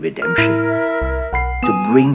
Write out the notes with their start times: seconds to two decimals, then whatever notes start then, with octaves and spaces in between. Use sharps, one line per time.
0.22 A#4 F6
0.38 A2 E4
0.68 E5
1.02 C2
1.33 B1 F#5 B5 C7
1.63 B3 G#5 D#6 E7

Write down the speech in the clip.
redemption to bring